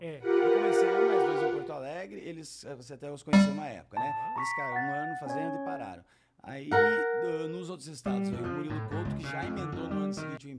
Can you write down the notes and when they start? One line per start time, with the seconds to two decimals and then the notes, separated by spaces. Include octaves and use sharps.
0.19 F4 G4 A#4 B4 F#5
3.33 G3
3.97 A5
4.36 A#5 C#6 B6
4.72 F#5 A6
5.26 C#4 C#5
6.71 A#4 F#5
8.06 G3
8.32 F2
8.44 F3
8.70 A2
8.91 G#2
9.05 C#2
9.23 C#3
9.42 F2
9.56 D3
9.72 F2
9.91 G3
10.17 D#3